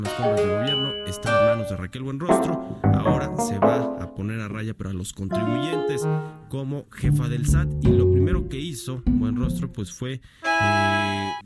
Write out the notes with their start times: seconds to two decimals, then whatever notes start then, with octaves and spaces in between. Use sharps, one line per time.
0.05 D#4 F4 F#4
0.22 G#4 D#5 G5
0.37 G#3
0.67 F#7
1.26 D4 D5 G5
2.29 F#3 A3 C4 E4 F4 G4
2.84 G#1 G2 F#5
3.06 D2 F#3 D#4 C#5
3.39 A#3
3.62 A3 C4 D4 F4 G#4 B4
5.31 F#3 F4 E5
5.47 D4
5.73 G#4
6.01 D#3
7.04 D3
7.48 D2
7.85 F#2
8.32 F4
9.07 B3
9.43 F3
10.44 E4 G#5 B5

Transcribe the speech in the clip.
las compras de gobierno estaba en manos de Raquel Buenrostro ahora se va a poner a raya para los contribuyentes como jefa del SAT y lo primero que hizo Buenrostro pues fue eh,